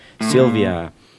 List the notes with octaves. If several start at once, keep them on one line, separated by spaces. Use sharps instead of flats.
A2
D3
A#2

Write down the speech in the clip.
Sylvia,